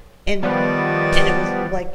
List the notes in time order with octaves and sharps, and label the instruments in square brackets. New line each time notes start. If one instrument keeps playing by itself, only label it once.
[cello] D#3 D5 [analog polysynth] F3 G3 B3